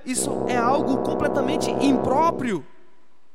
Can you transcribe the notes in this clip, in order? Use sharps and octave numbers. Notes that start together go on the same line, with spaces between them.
C2 B2 A#3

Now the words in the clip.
isso é algo completamente impróprio.